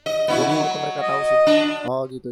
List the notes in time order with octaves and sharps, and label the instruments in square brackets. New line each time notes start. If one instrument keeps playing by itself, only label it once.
[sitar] D#5
B3 E4 F#4
F#3
[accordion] D#5
[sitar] D4